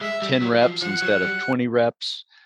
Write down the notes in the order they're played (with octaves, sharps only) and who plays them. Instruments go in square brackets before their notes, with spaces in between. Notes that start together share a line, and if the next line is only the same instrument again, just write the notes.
[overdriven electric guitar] G#3 [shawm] E5
[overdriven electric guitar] G3
F#3
F3
[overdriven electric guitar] F3 [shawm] F#5
[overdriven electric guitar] F#3
G3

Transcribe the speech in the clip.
10 reps instead of 20 reps